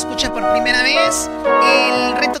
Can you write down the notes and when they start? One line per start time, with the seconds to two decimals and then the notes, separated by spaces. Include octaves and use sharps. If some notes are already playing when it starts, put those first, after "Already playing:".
Already playing: A#3 D#4 F#4
0.41 D#5 F#5
0.93 C#5 E5
1.45 G#3 B3 D#4 F#4 A#4 C#5